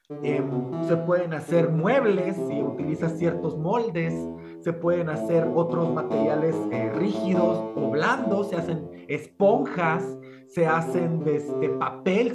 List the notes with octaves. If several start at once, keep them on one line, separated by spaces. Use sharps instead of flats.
D3
B2
C3
B2
E3
D3
C3
D3
E3
E3
C3
A2
B2
F2
G#2
F2
E2
F2
A2
A2
B2
B2
A2
B2
A2
G#2
A2
G#2
A2
A2
A2
A2
F2
D3
C3
B2
C3
B2
D3
C3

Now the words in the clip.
em, se pueden hacer muebles si utilizas ciertos moldes, se pueden hacer otros materiales eh, rígidos o blandos, se hacen esponjas, se hacen este papel,